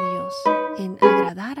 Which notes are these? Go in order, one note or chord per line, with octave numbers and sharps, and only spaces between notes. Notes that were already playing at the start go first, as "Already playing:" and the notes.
Already playing: C#5
D#4 B4
C#4 G#4 B4